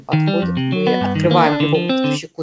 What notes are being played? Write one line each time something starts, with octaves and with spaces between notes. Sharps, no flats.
D#3
G3
F2
C3
F#3
B3
G2
D#3
A#3
D4
D3
F3
C4
D3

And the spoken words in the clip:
подходит. Мы открываем любому поставщику